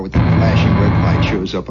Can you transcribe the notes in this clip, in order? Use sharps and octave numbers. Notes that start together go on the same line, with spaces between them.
G#1 E2 A#2